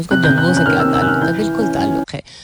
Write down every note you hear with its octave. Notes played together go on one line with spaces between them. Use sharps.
C3 F#6
G6
C3
F#6
C#4
F#6
D#3 F6
E6
C3
E6
C#4 F#6
F6
E3 G6
E3
C#4
C#4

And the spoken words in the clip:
उसका जंगों से क्या ताल्लुक है? बिल्कुल ताल्लुक है।